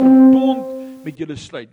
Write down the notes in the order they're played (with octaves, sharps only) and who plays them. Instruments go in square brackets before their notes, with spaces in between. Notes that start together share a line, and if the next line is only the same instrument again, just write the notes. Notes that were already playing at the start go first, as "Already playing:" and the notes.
Already playing: [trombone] C4